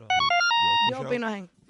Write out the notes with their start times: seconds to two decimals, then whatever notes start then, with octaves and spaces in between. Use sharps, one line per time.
0.10 F#5
0.20 C#6
0.30 F5
0.40 F6
0.51 A#5